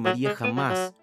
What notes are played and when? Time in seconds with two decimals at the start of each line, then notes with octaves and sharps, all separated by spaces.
0.05 F#3
0.25 G#3
0.44 B3
0.57 F#3
0.69 F#3